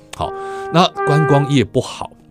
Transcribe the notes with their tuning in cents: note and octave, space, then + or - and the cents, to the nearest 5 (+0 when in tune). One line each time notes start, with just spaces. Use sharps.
G4 -10
G4 +10